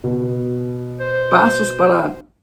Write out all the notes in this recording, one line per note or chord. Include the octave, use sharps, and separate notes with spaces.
B2
C5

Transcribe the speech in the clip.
Passos para